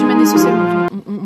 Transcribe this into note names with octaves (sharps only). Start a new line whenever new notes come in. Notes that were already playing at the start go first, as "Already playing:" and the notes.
Already playing: G#3 D#4
F3 G4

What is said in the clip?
humaines et sociales dont on,